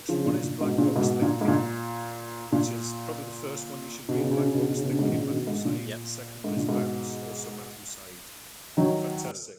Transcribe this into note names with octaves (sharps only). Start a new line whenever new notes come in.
C#3 F3
A#2
A#2
G#2 B2
A#2 C#3
G#2 B2
A#2
G#2
A#2
A#2
B2
C#3
B2
C#3
B2
C#3
B2
C#3
B2
C#3
B2
C#3
G#2 B2
D#3
A#2 C#3
B2 D#3
G#2
A#2
G#2
A#2
G#2 B2
D#3 F#3